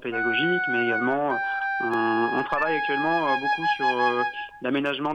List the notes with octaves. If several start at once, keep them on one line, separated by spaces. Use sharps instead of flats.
F#5
G5
G5
G#5
G#5
A5
G#5